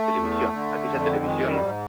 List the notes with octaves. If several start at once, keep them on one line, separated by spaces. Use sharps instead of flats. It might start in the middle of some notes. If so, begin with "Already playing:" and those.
Already playing: A3
E2
D3
F2
D#3 G#3
G3
G#2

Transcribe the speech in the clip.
televisión, aquella televisión claro.